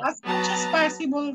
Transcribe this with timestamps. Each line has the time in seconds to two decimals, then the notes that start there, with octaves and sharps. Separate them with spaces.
0.25 F#3 B3 A5 A#5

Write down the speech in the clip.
as much as possible